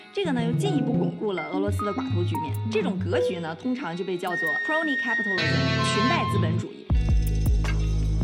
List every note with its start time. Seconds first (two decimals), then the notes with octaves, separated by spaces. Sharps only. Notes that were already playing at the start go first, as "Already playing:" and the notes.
0.25 F3
0.39 E3
0.53 D3
0.65 F#5
0.78 C4
0.94 F3
1.38 C7
1.54 D4
1.68 F#2
1.79 D#6
1.96 C4
2.10 G#2
2.35 A#5
2.48 G#2
2.66 A3
2.81 F#3
3.00 G2
3.13 B4
4.31 A#6
5.38 F#2 C3 E3 A3
5.78 C6
6.26 F#2 A2 E3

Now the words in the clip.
这个呢，又进一步巩固了俄罗斯的寡头局面。这种格局呢，通常就被叫做 prony capitalism，裙带资本主义。